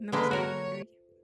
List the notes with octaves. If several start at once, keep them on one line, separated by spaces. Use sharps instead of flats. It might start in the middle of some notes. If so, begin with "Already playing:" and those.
D3 G#3 A#3 B4
F#4 A#4 C#5